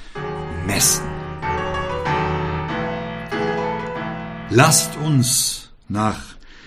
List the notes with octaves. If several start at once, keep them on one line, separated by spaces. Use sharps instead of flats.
E1 D#2 D#3 F#3 G#4
E1 D#2 D#3 F#3
E1 D#2 D#3 F#3 A4
C#5
C#5
B4
E1 D#2 D#3 F#3 A4
B1 A2 E3
B1 A2 E3 G#4
G#4
B4
A4
B4
B1 A2 E3
B1 A2 E3 E5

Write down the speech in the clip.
messen. Lasst uns nach